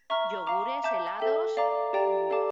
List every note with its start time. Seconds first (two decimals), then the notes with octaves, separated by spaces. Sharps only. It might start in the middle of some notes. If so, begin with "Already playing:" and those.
0.10 E5 A#5 C#6 F6
0.47 F5 A#5 D6
0.84 E5 A5 D6 G6
1.20 A4 E5 G5
1.57 D5 F5 A#5 D6
1.93 G4 D5 G5 A#5
2.30 A4 D5 F5 A5 D6